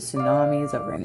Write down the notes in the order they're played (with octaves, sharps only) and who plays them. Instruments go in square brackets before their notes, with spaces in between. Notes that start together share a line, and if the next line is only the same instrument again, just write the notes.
[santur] D5 F5